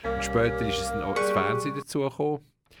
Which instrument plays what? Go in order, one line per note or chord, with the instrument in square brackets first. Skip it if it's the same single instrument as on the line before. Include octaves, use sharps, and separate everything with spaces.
[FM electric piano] C2 [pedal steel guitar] G3 C#4 [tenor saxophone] A#3
[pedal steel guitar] G3 G4 [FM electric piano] G#4 D5 F#6 [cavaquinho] C#6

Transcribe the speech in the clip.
Und später ist es das Fernsehen dazugekommen.